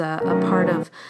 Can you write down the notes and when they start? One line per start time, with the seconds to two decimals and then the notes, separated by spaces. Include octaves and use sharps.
0.20 C3 D#3 F#3 A3 C#4 A#4
0.30 A#4
0.41 A#4
0.51 A#4
0.62 B4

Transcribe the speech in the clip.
a, a part of